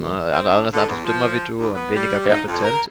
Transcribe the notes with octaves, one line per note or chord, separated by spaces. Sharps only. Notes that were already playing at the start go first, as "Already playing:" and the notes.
C4
D4
D3
E2
F3
D#2
B3
G3
D#4
F2
A#4